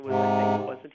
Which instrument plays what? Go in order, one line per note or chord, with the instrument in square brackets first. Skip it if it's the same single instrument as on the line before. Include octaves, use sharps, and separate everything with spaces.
[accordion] G#2 C3